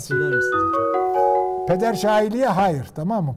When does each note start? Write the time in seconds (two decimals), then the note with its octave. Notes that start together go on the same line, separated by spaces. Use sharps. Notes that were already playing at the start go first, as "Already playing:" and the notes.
0.11 F#4 F#6
0.32 B4 F#6
0.52 E4 D#6
0.73 A#4 C#5 C#6
0.94 F#4 F#5
1.14 A#4 C#5 G#5
1.35 F#4 F#5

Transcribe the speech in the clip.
söyler misiniz hocam? Peder şahiliğe hayır tamam mı?